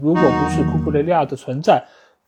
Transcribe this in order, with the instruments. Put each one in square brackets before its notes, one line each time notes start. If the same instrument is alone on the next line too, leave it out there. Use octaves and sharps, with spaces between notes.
[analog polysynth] E2 D#3 F#3 A#3 [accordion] D#4 F#4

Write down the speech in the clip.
如果不是库库雷利亚的存在，